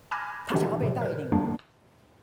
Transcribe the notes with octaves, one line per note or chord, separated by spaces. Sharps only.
G#5 B5 D6 F6 G#6 A#6
B2 D3 E3 D4 E4 G4
A2 C3 F3 F#3
A#4 B4
F#2 D3 D#3 G3 A#3 D4